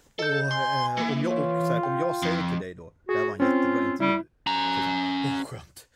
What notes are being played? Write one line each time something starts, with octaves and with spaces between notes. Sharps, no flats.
A4 D#5 G6
G#5 C6
E3 A#3
F4 C#5
G5
F2
F#4 G#4
C4 C#4 F4
G3 E4
C#4 A#5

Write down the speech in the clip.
åh, eh, om, jag, och så här, om jag säger till dig då, det här var en jättebra intervju. Så är det så här, åh skönt.